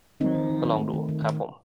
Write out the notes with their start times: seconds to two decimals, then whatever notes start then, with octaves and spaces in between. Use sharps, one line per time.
0.20 D#3 C4 D#4
0.35 D#3
0.50 D#3
0.65 D#3
0.79 A3
0.93 D#3
1.09 D#3
1.22 D#3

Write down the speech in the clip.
ก็ลองดูครับผม